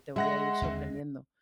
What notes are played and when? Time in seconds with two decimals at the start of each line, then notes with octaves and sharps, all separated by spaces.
0.16 G#3 E5 F#5 C6 A#6
0.62 D#2 D3 C4